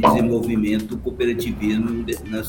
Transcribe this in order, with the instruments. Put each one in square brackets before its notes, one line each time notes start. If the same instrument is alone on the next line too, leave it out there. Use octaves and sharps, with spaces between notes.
[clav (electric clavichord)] D2 C3 D#4 B4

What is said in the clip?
desenvolvimento do cooperativismo nas